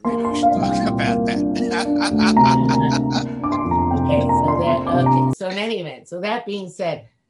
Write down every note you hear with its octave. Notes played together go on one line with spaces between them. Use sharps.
A#3 C6
C6
D4
F5
C2
G5
A#2
A#3
D4
A#3
D4
D2
C3 A#5
A#3
A#5
D4
A#3
D4 D6
C6
F2
A#5
C3 G5
D5
A#3
A#5
D4
C6
C4 C6
D6
C3
A#5